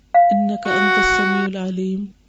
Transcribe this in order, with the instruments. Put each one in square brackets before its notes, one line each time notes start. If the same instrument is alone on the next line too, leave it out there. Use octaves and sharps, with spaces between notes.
[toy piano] F5
[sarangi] F#4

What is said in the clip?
انك انت السميع العليم